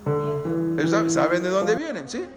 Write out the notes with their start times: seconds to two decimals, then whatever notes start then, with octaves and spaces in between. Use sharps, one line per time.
0.06 D3
0.45 E3
0.84 E3
1.62 F3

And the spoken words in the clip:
nietos. Sab- saben de dónde vienen, ¿sí?